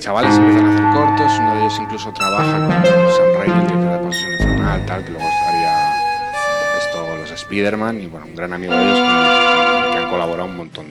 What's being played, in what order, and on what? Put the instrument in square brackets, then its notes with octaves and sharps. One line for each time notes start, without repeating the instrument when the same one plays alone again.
[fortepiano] G#2 [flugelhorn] A5
[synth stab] E6
D#3
F3
C5
F3
A#6
G#1
[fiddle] G#5
D5
[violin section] B3 F4 D6 F6